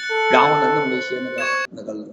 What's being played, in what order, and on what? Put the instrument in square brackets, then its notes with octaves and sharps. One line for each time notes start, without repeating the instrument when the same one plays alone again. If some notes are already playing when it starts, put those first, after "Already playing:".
Already playing: [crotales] F#6 A6 C#7 F#7
[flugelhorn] A4
C5
[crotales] C#6 G#6 C#7 E7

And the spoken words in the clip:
然后呢，弄了一些那个那个